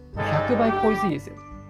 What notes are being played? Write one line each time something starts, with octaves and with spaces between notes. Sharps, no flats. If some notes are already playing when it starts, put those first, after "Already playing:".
A2 C#3 G3 G#3 D#4 A4
G4